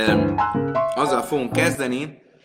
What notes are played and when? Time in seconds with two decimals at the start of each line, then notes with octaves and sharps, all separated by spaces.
0.07 D2 G2 E3 C5 D#7
0.38 G#5 A#5 C6 E6 F#6
0.54 C#3 A#4
0.75 E5 C6 C#6
1.04 C#5 F#5 A5
1.51 A#1 C4